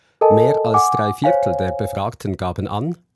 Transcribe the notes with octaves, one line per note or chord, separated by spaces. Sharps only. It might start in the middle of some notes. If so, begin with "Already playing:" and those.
A4 A#4 D#5 G#5 A5
F#5 G#5 D6
C5 C#5 F5 G#5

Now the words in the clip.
Mehr als drei Viertel der Befragten gaben an,